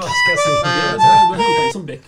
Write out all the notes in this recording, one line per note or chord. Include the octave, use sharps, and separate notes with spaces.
B5
D5
F3
A5
A#4